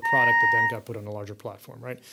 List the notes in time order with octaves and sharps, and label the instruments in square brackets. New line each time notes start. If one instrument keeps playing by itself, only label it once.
[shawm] A#5